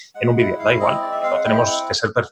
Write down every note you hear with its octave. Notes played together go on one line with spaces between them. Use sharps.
G#3 F#5
E4 F#5
E4 F5
C4 D#5
G#3 D5
E5
G#3 F5
F#5
E4 G5
C4 F#5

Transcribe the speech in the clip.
en un vídeo, da igual no tenemos que ser